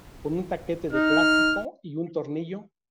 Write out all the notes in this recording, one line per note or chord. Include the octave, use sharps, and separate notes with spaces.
D#4 F6